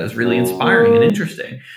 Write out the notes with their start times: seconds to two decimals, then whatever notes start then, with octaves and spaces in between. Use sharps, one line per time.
0.21 F#2
0.62 A#3